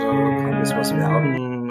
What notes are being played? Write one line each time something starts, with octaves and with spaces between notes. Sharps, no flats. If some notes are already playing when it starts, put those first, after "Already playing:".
Already playing: C#4
C#3
C#3
G#3
C#4
D#3
E4